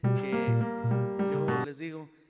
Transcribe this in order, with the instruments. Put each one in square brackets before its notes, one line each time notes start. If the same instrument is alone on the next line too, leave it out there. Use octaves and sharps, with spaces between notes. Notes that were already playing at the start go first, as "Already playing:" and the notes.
[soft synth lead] B2 [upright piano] G3
[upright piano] A#3
[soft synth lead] A#2
[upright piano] A#3
[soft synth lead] A#2
[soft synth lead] B2 [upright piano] G3
[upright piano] G3
[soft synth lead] C#3
[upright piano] B2